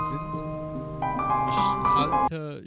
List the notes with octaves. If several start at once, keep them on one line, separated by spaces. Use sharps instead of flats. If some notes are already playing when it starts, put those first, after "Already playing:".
Already playing: D#3 C6 D#6
D#3
C3
G5 B5
C3 D6
G#5 C6
C6
G3 B5 D6
B5 D6
C4
G#5 C6